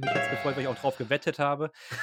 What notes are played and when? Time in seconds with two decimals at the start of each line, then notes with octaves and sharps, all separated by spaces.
0.03 G5
0.07 F5
0.11 E5
0.15 C#5